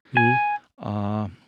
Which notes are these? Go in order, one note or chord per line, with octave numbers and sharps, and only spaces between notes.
G#5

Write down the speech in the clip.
Mm a